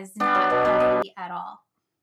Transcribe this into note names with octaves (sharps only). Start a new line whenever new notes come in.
B3 D4
F#3
B2
B2
B3